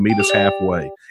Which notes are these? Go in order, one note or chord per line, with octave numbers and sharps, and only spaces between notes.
G5
G4
D5